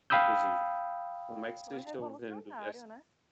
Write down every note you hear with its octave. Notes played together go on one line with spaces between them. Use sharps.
F5 G5 B5 D#6 E6 G6